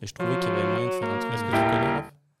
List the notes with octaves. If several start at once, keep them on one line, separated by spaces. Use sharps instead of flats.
F3 F#3
A#3
D#1 G3 E4 G5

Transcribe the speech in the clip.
Et je trouvais qu'il y avait moyen de faire un truc Est-ce que tu connais, Raph?